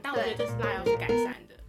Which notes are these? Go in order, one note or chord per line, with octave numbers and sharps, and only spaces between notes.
A#3 C#5
A#2
D5
A#2
A#3 C#5
F3
A#4
A#2
B3 A#4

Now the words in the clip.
但我觉得这是赖要去改善的。